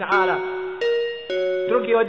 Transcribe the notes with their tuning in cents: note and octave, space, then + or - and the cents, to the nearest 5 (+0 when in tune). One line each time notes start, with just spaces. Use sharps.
F#4 +10 A#5 +0
A#4 +15 D#5 +10
F#4 +0 C#5 +0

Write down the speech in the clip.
ta'ala, Drugi od